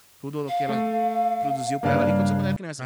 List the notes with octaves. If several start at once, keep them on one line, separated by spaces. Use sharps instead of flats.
F5
A3
G2 C#3 A#3 D4 F5